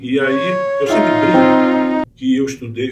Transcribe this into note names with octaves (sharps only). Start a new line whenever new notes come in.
C#5
D#4 F4 E5
C4